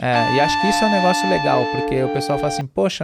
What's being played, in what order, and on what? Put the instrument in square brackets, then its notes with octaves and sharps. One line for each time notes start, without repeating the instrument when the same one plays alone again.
[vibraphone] D4 [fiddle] A5
[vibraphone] F5
D4
A4
[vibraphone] D4 [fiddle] G5
[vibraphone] F5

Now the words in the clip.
É, e acho que isso é um negócio legal, porque o pessoal fala assim, poxa,